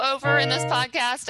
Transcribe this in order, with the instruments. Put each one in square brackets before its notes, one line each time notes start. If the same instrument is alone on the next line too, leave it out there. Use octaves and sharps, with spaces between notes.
[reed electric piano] C3 [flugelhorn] D#4 [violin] A#4 C#7 [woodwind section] F5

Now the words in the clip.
over in this podcast.